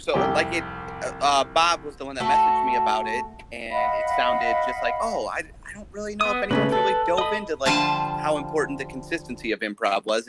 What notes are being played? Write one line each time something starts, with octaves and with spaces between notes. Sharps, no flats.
C2 F2 C3 G4 G5 G#5
A3 F#4 A4
D#5 F5 F#5 B5
B3 D#6
A#2 C#3 A3 B4
A4
D#5 B5
D3 F3 G3 F4 C5 A5